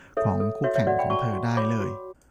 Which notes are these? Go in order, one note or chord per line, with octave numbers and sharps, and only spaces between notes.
A4 C#5 E5
A4
F#4 C#5 E5
C#5 E5
F#4 D5 F#5
G5 B5
F#4 A5 C#6
F#4
C#5 B5 D6
F#4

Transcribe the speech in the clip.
ของคู่แข่งของเธอได้เลย